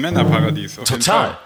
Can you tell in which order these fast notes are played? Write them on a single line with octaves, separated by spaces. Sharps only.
G#2 F3 D3 D#3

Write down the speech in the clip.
Männerparadies. Total.